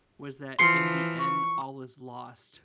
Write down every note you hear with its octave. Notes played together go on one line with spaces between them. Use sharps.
E3 F3 C6 C7 C#7
C#6